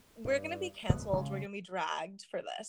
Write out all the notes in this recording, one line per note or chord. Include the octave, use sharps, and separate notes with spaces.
G2
G#2 B3
C#3 G#3 C#4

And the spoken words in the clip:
we're going to be canceled. We're going to be dragged for this.